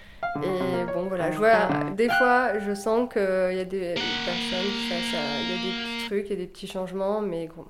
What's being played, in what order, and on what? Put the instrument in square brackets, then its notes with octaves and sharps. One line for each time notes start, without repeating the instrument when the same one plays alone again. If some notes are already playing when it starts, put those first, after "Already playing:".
[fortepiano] F5
D3
F#4
C3
A#3
C#5
D#3
D#6
F#3
D3
[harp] F5 G5 F#6
[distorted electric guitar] A#3 F#5